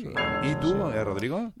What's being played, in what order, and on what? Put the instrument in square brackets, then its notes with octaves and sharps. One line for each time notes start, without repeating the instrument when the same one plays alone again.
[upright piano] E1 E6 G#6 C7 F7